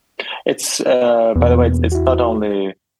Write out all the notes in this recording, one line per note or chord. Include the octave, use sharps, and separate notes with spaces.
E2 B2 A#3 B3
E4 F#4